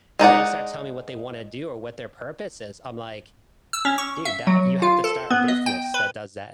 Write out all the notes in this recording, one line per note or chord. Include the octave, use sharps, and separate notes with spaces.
G#3 D#4 D5 F#5
E6
C#4
C#6
E5
F#3
F4
A4
B3
D#5
G5
B4